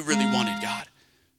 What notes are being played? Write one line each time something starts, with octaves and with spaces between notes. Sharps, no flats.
G#3 G#4 F5 A#5